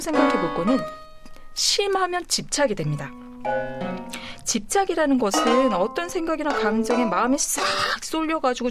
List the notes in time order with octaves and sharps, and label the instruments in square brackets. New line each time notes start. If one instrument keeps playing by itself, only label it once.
[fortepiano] B3 C#4 D4
D#5
[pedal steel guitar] B3 C#6
[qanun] C3 [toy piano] C5 D#5 G#5
[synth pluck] F#3 [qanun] A#3
[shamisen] D#4 E5
C4
A3
E4
G3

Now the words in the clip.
생각해 볼 거는 심하면 집착이 됩니다. 집착이라는 것은 어떤 생각이나 감정에 마음이 싹 쏠려가지고